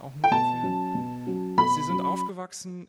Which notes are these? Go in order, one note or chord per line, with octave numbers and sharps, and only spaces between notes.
G5
B2 A5
F#3 C#4 F#4
B2
F#3 C#4 F#4
B2 B5
F#3 C#4 F#4